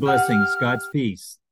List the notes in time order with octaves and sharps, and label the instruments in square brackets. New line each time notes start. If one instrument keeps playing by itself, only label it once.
[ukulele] G4 F#5 [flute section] F6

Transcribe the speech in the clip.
blessings. God's peace.